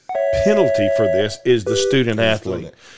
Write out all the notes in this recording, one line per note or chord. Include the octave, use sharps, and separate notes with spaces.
F#5
C#5 E5
G4 B4